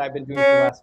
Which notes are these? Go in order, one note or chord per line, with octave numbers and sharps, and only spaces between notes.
C#4